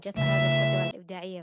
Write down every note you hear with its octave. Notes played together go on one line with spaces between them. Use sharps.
C#3 A3 E5